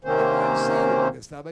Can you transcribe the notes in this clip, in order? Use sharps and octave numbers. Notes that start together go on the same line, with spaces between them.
C3 D#3 A#3 C4 C#4 C5